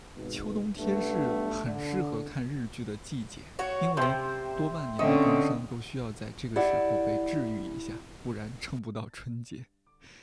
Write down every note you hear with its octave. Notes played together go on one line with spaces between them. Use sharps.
G#1 G#2 B2
B1 G2 A3 B3
D3
F#4 C#5
A2 C3 C5 E5 G5
D3 A3 C4 C#4 D#5
E4 G4 D5 F#5